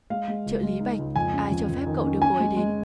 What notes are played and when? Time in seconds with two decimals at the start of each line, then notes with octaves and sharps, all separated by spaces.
0.10 G#3 F5
0.28 G#3
0.46 C#2
0.63 G#3
0.80 D#4
0.98 C#2
1.16 F2 G#5
1.33 C#4
1.51 F2
1.69 F2
1.86 D#3
2.04 C#4
2.22 C#4 G#5
2.40 G#3
2.57 G#3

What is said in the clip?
Trợ lý bạch, ai cho phép cậu đưa cô ấy đến?